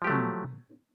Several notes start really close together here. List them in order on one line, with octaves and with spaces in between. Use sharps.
F3 G4 A3 F#3